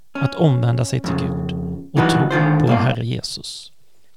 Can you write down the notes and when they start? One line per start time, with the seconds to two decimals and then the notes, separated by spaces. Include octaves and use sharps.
0.15 C#4
1.04 F2 A#2 C#3
1.96 C2 E3 F#3 D#4 F#4 B4
2.31 D3 D#3 F4 C5
2.67 C2 A#3 F5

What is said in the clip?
att omvända sig till Gud och tro på vår Herre Jesus.